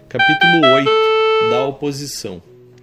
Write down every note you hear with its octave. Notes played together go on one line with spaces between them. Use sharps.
G5
G5
E5
A4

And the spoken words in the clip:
Capítulo 8 da oposição.